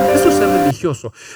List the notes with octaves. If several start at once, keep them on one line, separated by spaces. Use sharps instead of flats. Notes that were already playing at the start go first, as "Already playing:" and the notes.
Already playing: G2 G3 C4 C5 F5
D5
G2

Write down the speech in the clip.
Eso es ser religioso.